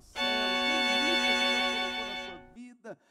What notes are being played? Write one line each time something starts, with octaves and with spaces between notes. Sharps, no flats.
B3 F#4 C#5 F#5 G5 A5